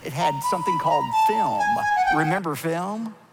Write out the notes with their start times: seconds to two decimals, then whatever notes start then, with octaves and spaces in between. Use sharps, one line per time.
0.21 A#5
0.44 B5
0.67 B5
0.85 B5
0.90 A#5
1.13 A5
1.59 G#5
1.82 G#5
1.96 F#5
2.05 G5